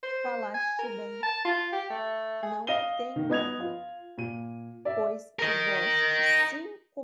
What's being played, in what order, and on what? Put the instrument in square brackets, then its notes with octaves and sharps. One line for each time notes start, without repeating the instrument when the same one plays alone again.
[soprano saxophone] C5
G#5
A#4
A5
F4
G4
A3
G#4
[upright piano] D#5 F5 A#6 D#7 G7
D#3
B3 D#5 G#6 F7
F4
A#2 D#7
D5 E5
[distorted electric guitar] A#4 D#5